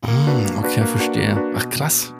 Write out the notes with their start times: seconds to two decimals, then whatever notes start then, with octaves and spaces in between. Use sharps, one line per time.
0.08 A#3
0.27 D4 F#4 B4
0.45 A#3
0.63 D4 F#4 B4
0.81 A#3
0.99 D4 F#4 B4
1.18 A#3
1.36 D4 F#4 B4
1.54 B2